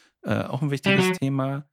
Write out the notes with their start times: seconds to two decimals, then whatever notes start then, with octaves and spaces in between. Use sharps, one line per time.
0.86 G3
0.98 F#3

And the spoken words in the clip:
äh, auch ein wichtiges Thema.